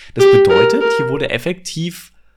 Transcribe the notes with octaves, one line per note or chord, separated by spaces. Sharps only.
G4
A#4
A#4